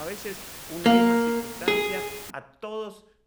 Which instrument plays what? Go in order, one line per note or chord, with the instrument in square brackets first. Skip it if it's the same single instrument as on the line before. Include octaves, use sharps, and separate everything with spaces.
[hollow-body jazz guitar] A#3
G#4